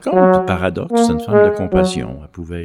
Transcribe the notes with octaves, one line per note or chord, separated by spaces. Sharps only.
F#3
A#3
G#3
F#3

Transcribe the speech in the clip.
contre, paradoxe, c'est une femme de compassion. Elle pouvait